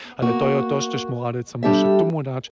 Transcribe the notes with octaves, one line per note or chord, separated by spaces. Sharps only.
A#3 F#4
G3 D4 G4 A4 E5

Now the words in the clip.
ale to jest to, też rady chcemy jeszcze tomu dać.